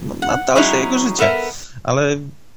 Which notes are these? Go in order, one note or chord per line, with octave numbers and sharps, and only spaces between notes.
F#5
F#3 G#3 C#4 D#4 E4 G#4
B3 A4 A#4 E5